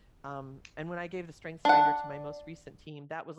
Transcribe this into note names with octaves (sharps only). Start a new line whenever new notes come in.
D4 F#5